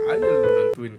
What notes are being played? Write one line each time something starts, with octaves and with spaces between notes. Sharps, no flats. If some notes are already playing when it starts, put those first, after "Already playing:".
Already playing: A4
C5
B4